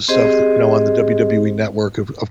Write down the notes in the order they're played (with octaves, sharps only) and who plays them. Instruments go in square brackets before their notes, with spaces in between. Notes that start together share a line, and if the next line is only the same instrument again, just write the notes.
[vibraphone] C4 G4 G#4 C5 D#5